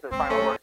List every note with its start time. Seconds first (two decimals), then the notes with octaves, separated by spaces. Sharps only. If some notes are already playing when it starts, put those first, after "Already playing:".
0.11 G#3 C4
0.30 A3 C#4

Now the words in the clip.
the final work